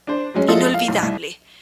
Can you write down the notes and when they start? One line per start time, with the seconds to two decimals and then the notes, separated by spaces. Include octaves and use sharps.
0.07 D4 C5
0.34 F#3 G#3 C#4
0.48 F3 G#3 E4 F4 A4 D#5
0.74 F5
0.88 B1
1.02 C2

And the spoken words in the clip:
inolvidable